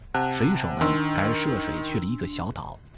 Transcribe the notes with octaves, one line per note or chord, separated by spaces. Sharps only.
C3 F#5 A5 F#6
D#3 D4 C6 E6